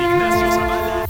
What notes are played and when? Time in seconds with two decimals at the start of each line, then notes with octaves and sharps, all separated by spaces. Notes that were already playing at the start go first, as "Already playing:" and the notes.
Already playing: F4
0.21 A3